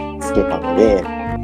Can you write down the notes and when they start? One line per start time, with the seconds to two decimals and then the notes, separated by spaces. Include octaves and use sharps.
0.20 C#4
0.62 C4
1.04 A#3